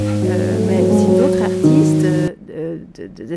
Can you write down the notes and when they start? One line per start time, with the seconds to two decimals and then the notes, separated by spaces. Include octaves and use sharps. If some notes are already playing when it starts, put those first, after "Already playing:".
Already playing: G#2
0.22 F#3
0.51 A3
0.64 G#3
0.77 F#3
0.90 G#3
1.08 F#3
1.64 D#3